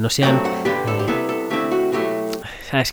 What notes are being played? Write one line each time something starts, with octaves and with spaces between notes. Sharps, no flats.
G2 F#3 A3 C4 G5
F#5
G2 D3 G3 B3 G4
A4
G4
C3 G3 B3 E4 A4
A4
D3 A3 C4 E4 G4
F#4
B2 F#3 A3 E4 G4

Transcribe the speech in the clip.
no sean... Eh, ¿Sabes?